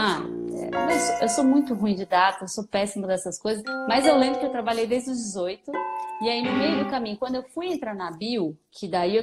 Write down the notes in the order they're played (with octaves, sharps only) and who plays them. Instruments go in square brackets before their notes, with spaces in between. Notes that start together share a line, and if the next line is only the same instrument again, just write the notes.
[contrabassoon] A#1
[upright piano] C#5 F5 A#5
[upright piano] B4 [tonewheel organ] F5
[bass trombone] C4 [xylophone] F6
[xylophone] B4 F#5
[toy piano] F#4 C#5 B5 [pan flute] A5
[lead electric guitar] G2 G#3 [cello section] C#4 G4